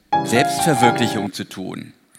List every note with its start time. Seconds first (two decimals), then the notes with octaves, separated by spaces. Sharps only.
0.12 C#3 E3 G3 G#5
0.35 F5
0.59 G5
0.77 G5
0.83 C#3 E3 G3 G#5